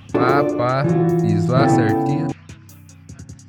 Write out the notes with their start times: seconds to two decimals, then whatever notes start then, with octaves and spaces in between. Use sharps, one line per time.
0.14 D4 F4 F#4 A4
0.39 D5
0.84 E3 F4 F#4
1.56 C#3 B3 E4 A4 G5